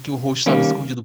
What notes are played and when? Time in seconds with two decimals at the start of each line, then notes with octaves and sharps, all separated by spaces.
0.46 D#3 G3 A#3 C#4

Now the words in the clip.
que o rosto estava escondido